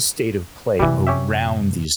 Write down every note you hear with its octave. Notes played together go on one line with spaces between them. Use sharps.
F#2 C3 E3 G3
C#4 G4 E5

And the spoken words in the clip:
state of play around these